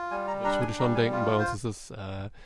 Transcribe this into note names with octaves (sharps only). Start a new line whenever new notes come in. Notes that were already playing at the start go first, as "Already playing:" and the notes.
Already playing: F4
G3 G#5
A#5
D4 A#5
G#5
G3 A#5
G#5
F4
C5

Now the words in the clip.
Also ich würde schon denken, bei uns ist es äh,